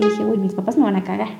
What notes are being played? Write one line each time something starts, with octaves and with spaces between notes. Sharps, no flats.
G#4